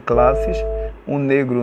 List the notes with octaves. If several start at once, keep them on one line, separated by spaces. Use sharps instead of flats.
G#1 A4 E5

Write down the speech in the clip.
classes, o negro